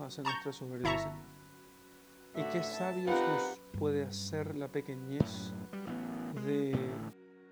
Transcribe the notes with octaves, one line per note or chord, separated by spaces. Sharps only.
A5 A#5 C#6 G6
G1 E4 E5 A5 A#5 C#6
A2 D3 F#4 E5
A5
C4 D#4 F4 G4 A#4 B4 F#5
G2
F#2 A2
G3
A1 B3
G#3
A1 A2 D3 A3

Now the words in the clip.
hace nuestra soberbia, Señor. Y qué sabios nos puede hacer la pequeñez de